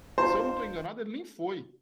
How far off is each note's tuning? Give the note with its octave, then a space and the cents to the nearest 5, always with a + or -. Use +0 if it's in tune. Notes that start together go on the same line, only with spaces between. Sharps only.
D4 +45 F4 +0 C5 +0